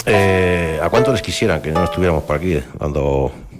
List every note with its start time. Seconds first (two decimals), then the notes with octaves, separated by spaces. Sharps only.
0.13 E4 F#5
0.97 A4 E5
1.75 G#4 D5